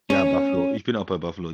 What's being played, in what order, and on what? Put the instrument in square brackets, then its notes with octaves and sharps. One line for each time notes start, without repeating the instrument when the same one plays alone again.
[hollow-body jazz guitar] C#4